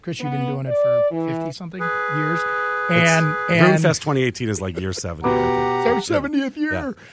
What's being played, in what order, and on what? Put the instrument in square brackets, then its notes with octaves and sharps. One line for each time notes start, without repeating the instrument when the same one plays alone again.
[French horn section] B3
D5
E3
[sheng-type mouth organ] G#4 B4
[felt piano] B2 B4 D6 [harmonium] G4 F#5 A#5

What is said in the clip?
Chris, you've been doing it for 50 something years, and and RuneFest 2018 is like year 70, I think. it's our 70th year.